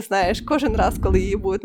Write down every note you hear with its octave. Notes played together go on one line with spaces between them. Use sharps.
A#3
G#3
A#3
A#3
G#3
A#3